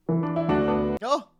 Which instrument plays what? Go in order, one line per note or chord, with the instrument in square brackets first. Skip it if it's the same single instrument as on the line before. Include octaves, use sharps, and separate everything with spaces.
[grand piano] E3
[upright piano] D4
E4
[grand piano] D2 [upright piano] D4 F#4
[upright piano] B3 D4